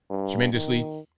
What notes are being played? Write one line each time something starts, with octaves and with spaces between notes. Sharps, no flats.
G2
D#3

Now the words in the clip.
tremendously.